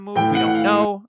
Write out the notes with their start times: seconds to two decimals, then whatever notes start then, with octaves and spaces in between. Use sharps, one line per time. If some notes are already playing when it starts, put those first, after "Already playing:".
0.16 A2 E3 G5
0.35 F#5
0.46 F#5
0.55 F5